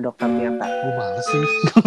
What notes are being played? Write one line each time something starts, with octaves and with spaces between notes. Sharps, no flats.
A#3 F#4 D5
B4 F5 G5
A3 A4 D#6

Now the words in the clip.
Dokter Tirta? gue males sih.